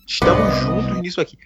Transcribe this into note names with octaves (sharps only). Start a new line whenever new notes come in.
C2 B3 D4 C5 D5 D#5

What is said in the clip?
Estamos juntos nisso aqui.